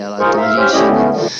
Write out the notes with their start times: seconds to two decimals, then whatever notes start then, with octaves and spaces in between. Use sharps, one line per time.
0.19 D#4 F4 G#4 A#4 C5 C#6
0.37 E5 F5
0.57 C#4 G4 C5 F5
0.73 G3 A3 C#4 E4 G4 D#5
0.87 C#3 A3 B3 C#4
1.13 D#3 F3 G3 A3